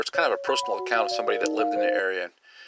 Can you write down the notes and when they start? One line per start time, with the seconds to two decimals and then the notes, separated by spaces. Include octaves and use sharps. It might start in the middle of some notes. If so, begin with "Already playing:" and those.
0.15 C#5
0.31 C#5
0.47 B5
0.63 F#5
0.79 F#4
0.96 F5
1.11 D5
1.27 A#4
1.43 D#4
1.59 F5
1.76 C5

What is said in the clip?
It's kind of a personal account of somebody that lived in the area and